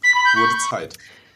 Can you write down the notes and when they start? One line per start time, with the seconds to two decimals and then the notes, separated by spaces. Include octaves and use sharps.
0.04 B6
0.14 B5
0.25 G6
0.36 C#6